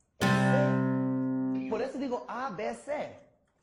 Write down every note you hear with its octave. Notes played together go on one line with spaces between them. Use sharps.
C3 G3